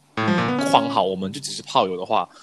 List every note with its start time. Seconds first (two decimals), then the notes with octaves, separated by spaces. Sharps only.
0.17 A2
0.28 F3
0.38 A#2
0.48 B3
0.59 C#4